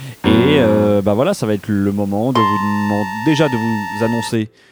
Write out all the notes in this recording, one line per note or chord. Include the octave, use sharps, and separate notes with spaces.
F#2 B3
A5 A#5 C6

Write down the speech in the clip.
Et euh, bah voilà, ça va être le moment de vous demander déjà de vous annoncer